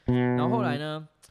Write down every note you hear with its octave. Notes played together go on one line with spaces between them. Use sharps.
B2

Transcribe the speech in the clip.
然后后来呢？